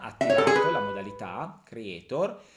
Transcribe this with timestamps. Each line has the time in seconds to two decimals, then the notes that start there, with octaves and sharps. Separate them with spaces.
0.21 E5
0.30 C#5
0.38 A4
0.47 G#4
0.56 B4